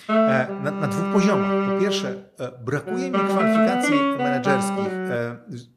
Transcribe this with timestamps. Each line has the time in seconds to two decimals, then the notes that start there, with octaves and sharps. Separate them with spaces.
0.09 A3
0.48 G3
2.87 F#3
3.13 G3
3.29 G3
3.39 A3
3.54 A3
3.66 B3
3.83 D4
3.92 C#4
4.19 B3
4.45 G3
4.77 G3
4.85 F#3